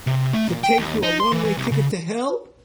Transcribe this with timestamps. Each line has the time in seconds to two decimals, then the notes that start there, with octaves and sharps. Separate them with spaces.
0.07 C3
0.33 A3
0.48 A#2
0.63 G5
0.78 D#2
1.03 D#4
1.20 C6
1.32 E3
1.45 E3
1.57 C2
1.72 C#3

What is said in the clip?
to take you a one-way ticket to hell